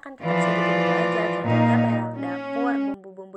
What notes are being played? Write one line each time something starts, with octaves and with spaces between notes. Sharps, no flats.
E3 F3 F4 D5
A#2 D#4
C#4